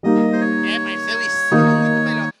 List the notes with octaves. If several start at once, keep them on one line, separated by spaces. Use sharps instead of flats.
G3 A#3 D#4 D#5
C5
C#5
D#3 A#3 D#4